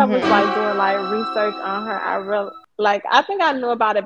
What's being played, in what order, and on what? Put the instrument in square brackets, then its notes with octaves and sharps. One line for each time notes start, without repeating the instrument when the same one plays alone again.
[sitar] C4 F#4 G4 [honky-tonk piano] E4 F#5 D6 [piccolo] E6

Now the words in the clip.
I was mm-hmm. like doing like research on her, I real like I think I knew about it